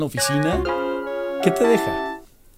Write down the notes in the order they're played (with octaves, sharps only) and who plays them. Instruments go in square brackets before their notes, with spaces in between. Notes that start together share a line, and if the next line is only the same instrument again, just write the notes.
[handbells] C#5 [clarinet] G#5 [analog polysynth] D6 F#6 A#6
[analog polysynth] C#2 F#4 [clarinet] F4
[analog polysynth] C#4 F4 F6 [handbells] G#4 B5 [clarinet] C5
[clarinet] C#5
[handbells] G4 E5 F#5
[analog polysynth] C#4 E4 [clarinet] A5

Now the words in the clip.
la oficina, ¿qué te deja?